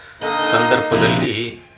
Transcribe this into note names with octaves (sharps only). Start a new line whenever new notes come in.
D3 D#3 A#3 D#4 A4 D#5
A#1 D#2 C3 E4 A#5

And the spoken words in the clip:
ಸಂದರ್ಭದಲ್ಲಿ